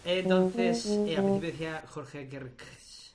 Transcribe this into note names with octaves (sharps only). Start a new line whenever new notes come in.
F#3
A#3
G#3
G3